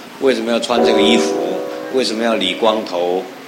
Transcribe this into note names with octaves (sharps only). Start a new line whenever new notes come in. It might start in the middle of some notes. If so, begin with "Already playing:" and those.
D#4 G4 B4 C#5 F5 F#5